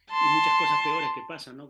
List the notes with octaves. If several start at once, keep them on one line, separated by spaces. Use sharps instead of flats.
A5 C6